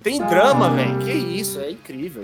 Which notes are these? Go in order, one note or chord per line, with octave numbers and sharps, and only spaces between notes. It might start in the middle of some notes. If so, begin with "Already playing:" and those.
G#3 F4
F4
C3 D4
A#3
G3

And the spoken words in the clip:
Tem drama, velho. Que isso? É incrível.